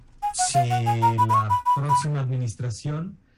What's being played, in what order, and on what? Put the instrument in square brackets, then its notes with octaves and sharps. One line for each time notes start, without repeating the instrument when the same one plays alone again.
[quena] G#5
F#5
F5
F#5
G#5
A#5
B5
B5
C#6
B5
B5
B5